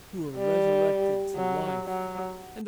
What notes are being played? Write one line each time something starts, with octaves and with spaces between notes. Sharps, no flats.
G3
F#3
F#3